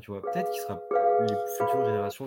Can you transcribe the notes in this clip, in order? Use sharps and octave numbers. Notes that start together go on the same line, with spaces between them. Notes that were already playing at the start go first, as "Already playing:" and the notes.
G#4 B4 F5
G#4 B4 F5
G#4 B4 F5 B5